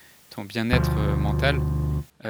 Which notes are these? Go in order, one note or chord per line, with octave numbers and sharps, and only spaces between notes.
D2 B2 F3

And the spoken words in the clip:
ton bien-être mental,